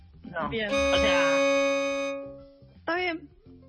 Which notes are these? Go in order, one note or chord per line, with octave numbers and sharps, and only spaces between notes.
C#4 D#6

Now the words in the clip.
No. Bien. O sea. Está bien